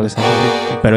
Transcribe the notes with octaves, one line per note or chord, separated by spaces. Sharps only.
A#3 B3 F#4 G#4 D5 G5